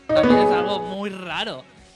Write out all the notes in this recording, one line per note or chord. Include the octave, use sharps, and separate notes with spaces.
D#4
C#5
B3
G#4